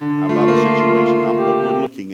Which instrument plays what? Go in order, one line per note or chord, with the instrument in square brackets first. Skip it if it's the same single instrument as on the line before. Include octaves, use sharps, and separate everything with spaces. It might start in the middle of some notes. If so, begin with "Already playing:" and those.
Already playing: [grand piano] D3
[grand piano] A3 [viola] F4
[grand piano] A#3
[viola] G4